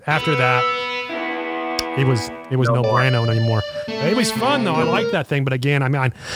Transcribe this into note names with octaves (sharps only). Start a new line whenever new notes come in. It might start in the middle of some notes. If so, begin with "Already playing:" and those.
B3 B4 E6
B3 E4
D5
A3
C3
A#4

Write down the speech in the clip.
after that, it was it was no, No bueno anymore. It was fun though. I liked that thing, but again, I mean, I,